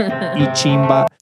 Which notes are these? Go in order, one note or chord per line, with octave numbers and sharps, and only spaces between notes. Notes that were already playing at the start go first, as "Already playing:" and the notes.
Already playing: A3
C3 C4
C3 C4
A3
A3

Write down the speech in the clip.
y chimba.